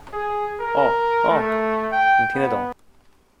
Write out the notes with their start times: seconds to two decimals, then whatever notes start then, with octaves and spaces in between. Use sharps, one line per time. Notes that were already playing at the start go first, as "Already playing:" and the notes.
0.13 G#4
0.60 A#4
1.30 A3
1.92 G5
2.34 B3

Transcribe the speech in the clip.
哦哦，你听得懂？